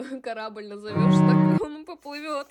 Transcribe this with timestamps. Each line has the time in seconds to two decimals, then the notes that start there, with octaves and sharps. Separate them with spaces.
0.91 D#3 F#3